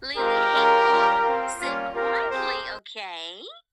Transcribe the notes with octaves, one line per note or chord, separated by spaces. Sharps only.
G#3 C4 F4 G4 A#4
G#3 C#4 F4
G3 C#4 F4
C4 F4
G3 A#3 C#4 F4
C4 F4 G4 A#4
C4 G4 G#4 C5